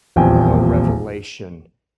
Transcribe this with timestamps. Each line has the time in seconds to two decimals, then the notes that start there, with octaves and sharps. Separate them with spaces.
0.16 D#1 A#1 E2 C4 G5 G#5